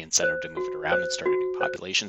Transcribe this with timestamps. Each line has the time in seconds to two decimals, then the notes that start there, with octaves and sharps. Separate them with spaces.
0.23 C5
0.57 F#4
0.92 C5
1.26 F#4
1.61 C5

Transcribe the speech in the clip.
incentive to move it around and start a new population.